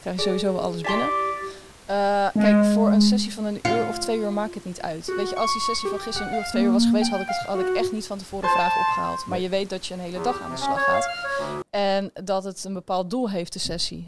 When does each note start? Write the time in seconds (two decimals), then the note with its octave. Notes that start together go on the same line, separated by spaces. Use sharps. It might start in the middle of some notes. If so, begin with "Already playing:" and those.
0.19 G#4 D5
0.84 E4 G4 D5 G#5 C6 B6
2.36 G#3
3.65 F4
5.08 F#4
5.36 C#6
5.85 G4
6.16 F#5
6.33 F5
6.54 A#3
7.02 G5
7.29 F5
7.55 F#4
8.44 C5 A5
10.14 E2
10.28 G4
10.49 C3
10.61 C#4
10.77 C#5
10.93 F5
11.08 F6
11.24 C#5
11.38 D2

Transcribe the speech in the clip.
krijg je sowieso wel alles binnen. Eh, kijk, voor een sessie van een uur of twee uur maakt het niet uit. Weet je, als die sessie van gisteren een uur of twee uur was geweest, had ik, het, had ik echt niet van tevoren vragen opgehaald. Maar Nee. je weet dat je een hele dag aan de slag gaat. En dat het een bepaald doel heeft, de sessie.